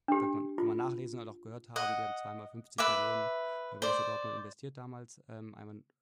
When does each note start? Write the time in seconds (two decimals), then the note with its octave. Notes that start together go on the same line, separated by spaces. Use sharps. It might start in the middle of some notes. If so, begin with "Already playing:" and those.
0.08 D4 G4
0.58 F4
1.76 D#5 F#5
2.78 B4 E5 D6
3.82 C5 D5